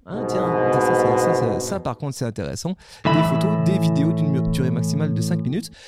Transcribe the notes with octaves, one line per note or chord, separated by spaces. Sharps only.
C2 G#2 B2
A2 E3 E5 B5